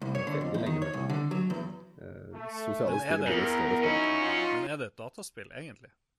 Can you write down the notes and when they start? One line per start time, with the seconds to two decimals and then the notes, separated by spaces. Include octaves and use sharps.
0.02 C2
0.15 C#5
0.27 D3
0.41 F2
0.54 E2
0.66 D#3
0.82 C#5
0.93 C2
1.10 D3
1.31 F#3
1.50 E2
2.34 A3
2.88 G#5
3.27 E2 A#4
3.83 C#4 D#4 E4 F#4
4.21 D#4 F4